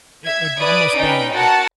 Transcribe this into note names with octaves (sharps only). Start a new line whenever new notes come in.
E5 G#6
B4 D5 B5 D#6 D7
C#4 D#4 B4 G5
F#4 A#4 F#5 A5